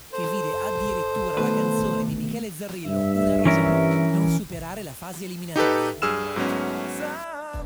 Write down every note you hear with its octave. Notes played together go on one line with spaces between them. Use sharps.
A4 C5
B2 D#3 A3 B4
G2 E5
E3 C#4 A#4
D#4 G4 A4 B4
G2 G#4 E6 F6 E7
G#2 F#3 B3 C#4